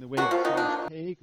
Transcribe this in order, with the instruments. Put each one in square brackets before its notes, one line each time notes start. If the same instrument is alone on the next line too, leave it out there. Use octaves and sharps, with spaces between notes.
[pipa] B2 F#3 A#3 F#4
F3 F4
D#3 D#4
B2 A#3 D4